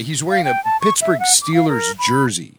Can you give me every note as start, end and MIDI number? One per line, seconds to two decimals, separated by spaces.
0.30 0.44 77
0.44 0.62 79
0.64 0.77 81
0.81 0.93 85
1.01 1.20 76
1.20 1.33 78
1.42 1.51 86
1.54 1.66 77
1.69 1.92 70
1.99 2.23 83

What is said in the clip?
He's wearing a Pittsburgh Steelers jersey.